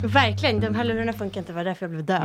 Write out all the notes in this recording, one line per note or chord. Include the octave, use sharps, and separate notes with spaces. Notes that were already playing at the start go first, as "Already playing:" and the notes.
Already playing: G2
G#2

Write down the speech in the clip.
Verkligen, de här lurarna funkar inte, det var därför jag blev döv.